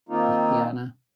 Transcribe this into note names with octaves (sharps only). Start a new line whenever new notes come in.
D#3 A#3 C4 D#4 F4